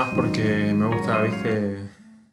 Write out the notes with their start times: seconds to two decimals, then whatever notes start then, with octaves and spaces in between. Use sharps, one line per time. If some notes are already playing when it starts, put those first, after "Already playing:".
Already playing: C5 D#5
0.12 G#1 F#2 D#3
0.92 G#2 F#3 C#4 A#4 C#5
1.13 C5 D#5
1.33 C#5 F5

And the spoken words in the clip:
más porque me gusta, viste,